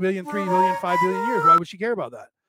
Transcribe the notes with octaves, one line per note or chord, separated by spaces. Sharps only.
D4
C#5 A#5
B5
A#4
E6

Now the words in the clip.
billion, three billion, five billion years? Why would she care about that?